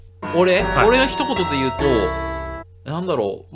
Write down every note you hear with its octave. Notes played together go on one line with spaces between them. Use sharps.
G2 G#3 B3
G1 E2 F#3 G4 A#5
F2 E5
C2 E3 C#4 E4 A4